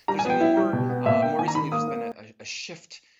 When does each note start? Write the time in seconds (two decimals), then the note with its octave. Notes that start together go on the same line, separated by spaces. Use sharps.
0.08 G3 A#5
0.19 G#5
0.25 B3 G5
0.41 E4
0.57 G3
0.73 B2
0.89 B3
1.06 A#2 E5
1.22 A#3 G5
1.39 D#3 G#5
1.48 A#5
1.55 D#3 B5
1.72 A#3 D#6
1.87 A#3